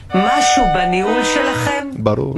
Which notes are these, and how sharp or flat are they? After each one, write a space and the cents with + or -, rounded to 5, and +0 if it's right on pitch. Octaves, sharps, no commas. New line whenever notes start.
D5 +40 F#5 +0
D#4 +0 B4 +0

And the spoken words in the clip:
משהו בניהול שלכם ברור.